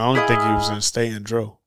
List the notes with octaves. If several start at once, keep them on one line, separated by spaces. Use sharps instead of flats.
E4 G#4 D#5 F5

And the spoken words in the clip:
I don't think he was gonna stay in drill.